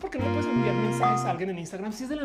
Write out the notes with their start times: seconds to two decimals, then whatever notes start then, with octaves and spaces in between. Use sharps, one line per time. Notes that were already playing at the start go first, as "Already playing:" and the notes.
0.19 G2 A#3 F4
0.56 C3
1.02 F#5 D#6